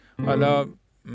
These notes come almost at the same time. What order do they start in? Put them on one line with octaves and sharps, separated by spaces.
C3 A3 F3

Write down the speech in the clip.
حالا